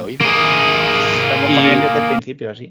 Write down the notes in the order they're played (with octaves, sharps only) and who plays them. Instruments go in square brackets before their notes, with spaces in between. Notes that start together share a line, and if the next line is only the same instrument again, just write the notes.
[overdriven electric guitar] A#3 G#4